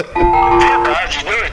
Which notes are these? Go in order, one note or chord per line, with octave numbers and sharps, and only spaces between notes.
F4 F5 A5
A#4 G5 A#5
D6
F4 A5 C6
A#4